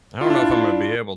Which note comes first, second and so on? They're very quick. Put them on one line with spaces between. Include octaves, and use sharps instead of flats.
F4 E4 D4